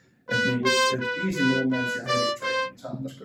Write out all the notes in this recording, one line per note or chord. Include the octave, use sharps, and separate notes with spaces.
B4
C5
B4
B4
B4
D5
C5